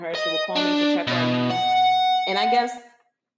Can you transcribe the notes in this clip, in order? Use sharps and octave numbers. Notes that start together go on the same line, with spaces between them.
D#5
D4
B2
F#5